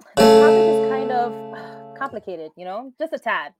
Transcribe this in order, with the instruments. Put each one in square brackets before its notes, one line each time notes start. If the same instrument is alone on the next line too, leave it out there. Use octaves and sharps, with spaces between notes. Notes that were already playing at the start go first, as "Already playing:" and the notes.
[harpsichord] C#3 A3